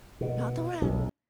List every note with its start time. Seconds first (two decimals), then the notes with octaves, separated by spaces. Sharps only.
0.21 B2
0.82 B1